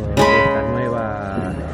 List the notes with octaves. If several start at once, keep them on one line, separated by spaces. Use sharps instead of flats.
C#3 G#3 B5